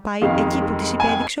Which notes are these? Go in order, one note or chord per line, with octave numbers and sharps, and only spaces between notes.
F2 C3 D#3 G#3 F5
G#5
G5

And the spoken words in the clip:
πάει εκεί που της υπέδειξε